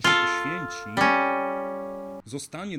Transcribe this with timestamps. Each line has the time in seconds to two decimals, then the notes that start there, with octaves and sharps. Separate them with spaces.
0.04 F4 A4
0.97 G3 C#4